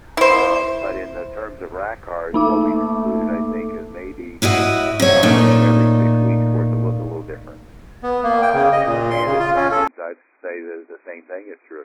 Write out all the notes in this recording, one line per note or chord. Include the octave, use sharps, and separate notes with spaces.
E4 C5
A3 A#3 D#4 D6
A2 E4 F#4 D#5
C3 C#5
A#2 A3 D#4
B3
A#3
G5
C#3
D#5
A#2
C6
C#3
F4
C#4
A4